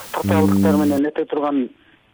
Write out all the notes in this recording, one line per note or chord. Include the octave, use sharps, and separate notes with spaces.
G2